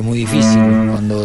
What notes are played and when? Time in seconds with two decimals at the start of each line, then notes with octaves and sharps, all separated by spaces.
0.24 A2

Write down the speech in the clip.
es muy difícil. Cuando